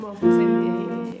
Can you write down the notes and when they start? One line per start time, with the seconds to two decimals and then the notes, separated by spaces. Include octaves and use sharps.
0.21 F3 A#3 F4
0.63 A#3